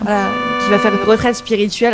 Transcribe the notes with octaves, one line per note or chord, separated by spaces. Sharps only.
B3 D5